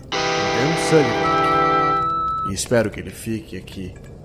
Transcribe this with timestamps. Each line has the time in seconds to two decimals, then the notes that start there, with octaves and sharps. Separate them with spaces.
0.13 D3 E3 G4 B4 D#5
1.24 E6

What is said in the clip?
Eu tenho um Sullivan aqui. E espero que ele fique aqui